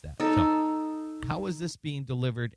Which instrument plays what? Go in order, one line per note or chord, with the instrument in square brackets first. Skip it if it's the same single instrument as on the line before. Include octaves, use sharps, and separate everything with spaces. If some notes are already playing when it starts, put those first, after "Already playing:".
[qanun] D#4 A4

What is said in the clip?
that. So, how is this being delivered?